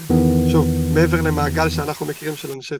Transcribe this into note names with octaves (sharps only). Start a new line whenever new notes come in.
E2 D#3 E3 B3